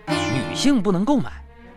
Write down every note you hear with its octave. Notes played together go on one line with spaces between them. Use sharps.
D#3 D4 F4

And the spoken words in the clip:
女性不能购买。